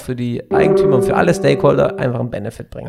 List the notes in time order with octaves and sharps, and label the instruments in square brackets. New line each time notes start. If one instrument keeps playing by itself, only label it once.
[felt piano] G3 F#4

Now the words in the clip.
für die Eigentümer und für alle Stakeholder einfach einen Benefit bringt.